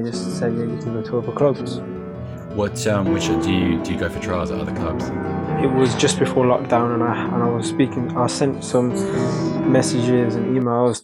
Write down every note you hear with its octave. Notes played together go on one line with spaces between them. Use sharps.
F#2 F#3 A3
D#3
A3
A3
A3
D#3
A3
A3
F#2 B2 F#3
A3
E2
B2
E2
A3
B2
B2
E2 E3 E4
D#2 D#3 A3
A2 F#3
G2 E4
G2 E4
E4
A3
F#3
F#2 A2
F#2 A2
B1 B2
F#2 B2
C2 C3
F#2
D#3 A3
E3
D#2 D#3 A3
F#2
F#2
F#3
C4
C4
F#4
A2 C4
C4
A2
F#3
B2
A2
F#3
G2
A2 E3
E3
G2
E3
C4
G2
A3
E3
A2 G3
D#3
B1 B2
D#3
A2
D#4
G2
A2 D#3
G3
D#4
G3
G3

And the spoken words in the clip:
just said, yeah, you can go to other clubs. What um, which do you do you go for trials at other clubs? It was just before lockdown, and I and I was speaking. I sent some messages and emails